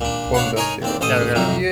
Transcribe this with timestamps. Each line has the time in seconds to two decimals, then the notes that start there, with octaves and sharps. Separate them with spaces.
0.01 A#2 D4
0.34 D4 C#5 F5 F#5
0.56 D#4 G#4 A#4 C#5 G#5
0.82 D#2 C4 D5
1.01 A1 A4 C5 D#6
1.35 F2 C3 F#3 D#4